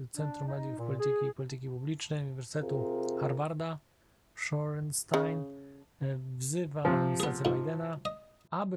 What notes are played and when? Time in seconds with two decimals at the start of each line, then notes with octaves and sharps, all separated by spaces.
0.16 D4
0.47 D#4
0.78 A#2
0.99 G#4
2.60 C3 F4 G#4 A#4
5.14 C#3
6.85 C3 F3
7.20 B3 G#4
7.45 F2 G#2
8.05 D#5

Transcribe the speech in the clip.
Centrum Mediów Polityki i Polityki Publicznej Uniwersytetu Harvarda, Shorenstein, e, wzywa administrację Bidena, aby